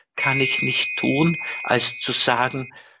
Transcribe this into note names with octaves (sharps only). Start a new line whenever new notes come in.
C7 C#7 D#7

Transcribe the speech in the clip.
kann ich nicht tun, als zu sagen,